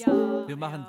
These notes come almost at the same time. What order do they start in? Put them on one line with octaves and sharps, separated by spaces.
C#4 G4 A3